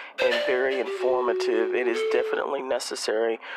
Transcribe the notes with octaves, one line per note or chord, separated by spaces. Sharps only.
C5
D5
D5
G4
F#4
A4